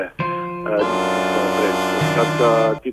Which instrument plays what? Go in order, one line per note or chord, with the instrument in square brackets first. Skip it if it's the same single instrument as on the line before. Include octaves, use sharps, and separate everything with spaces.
[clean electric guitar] F3 C5
[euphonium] F#2 [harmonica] D4 F4 [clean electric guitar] A4 C#5 F5
[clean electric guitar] D#3